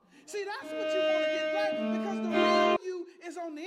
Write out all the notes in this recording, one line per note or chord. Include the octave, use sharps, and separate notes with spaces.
D#4
A3
D#4 F4 G4